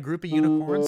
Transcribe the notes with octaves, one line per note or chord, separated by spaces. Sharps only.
D#3
D3